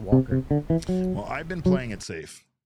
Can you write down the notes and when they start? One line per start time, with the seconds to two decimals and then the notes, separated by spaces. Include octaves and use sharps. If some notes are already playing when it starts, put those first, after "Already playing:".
0.12 C3
0.32 C3
0.51 D3
0.70 E3
0.89 F#3
1.66 F#3